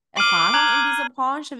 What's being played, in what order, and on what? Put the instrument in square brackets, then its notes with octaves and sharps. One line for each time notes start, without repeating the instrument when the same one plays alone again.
[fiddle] D6 [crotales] F6 D#7 F#7 [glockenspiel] C7
[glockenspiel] A#5 [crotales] F#6 G#6 F#7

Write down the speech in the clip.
Erfahrung in dieser Branche.